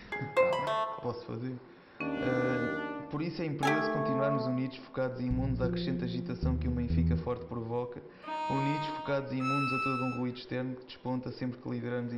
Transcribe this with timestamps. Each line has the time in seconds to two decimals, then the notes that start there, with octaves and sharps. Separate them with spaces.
0.12 G#4
0.37 C5
0.53 B5
0.67 A3
2.01 D#2 C#4 D4
3.63 A3 G4 A4 G#5
5.31 A#1
5.63 F3
6.43 D#2
6.90 E2
8.25 D#4
9.42 E6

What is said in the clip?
Está bem. Posso fazer. Uh, por isso é imperioso continuarmos unidos, focados e imunes à crescente agitação que o Benfica forte provoca, unidos, focados e imunes a todo um ruído externo que desponta sempre que lideramos e